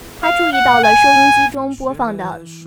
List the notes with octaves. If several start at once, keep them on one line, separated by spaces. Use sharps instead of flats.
F5
F#5
G#5